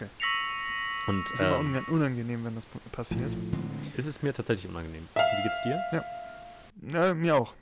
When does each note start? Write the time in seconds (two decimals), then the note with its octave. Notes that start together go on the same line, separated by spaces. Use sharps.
0.20 C#6 E6 A#6 B6 C#7 F7
3.11 A#1 A2 F3
3.53 D3 G#3 C4
5.16 E5 F5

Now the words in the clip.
Okay. Und, ist ähm, immer unangenehm, wenn das passiert. Ist es mir tatsächlich unangenehm. Wie geht's dir? Ja. ja mir auch.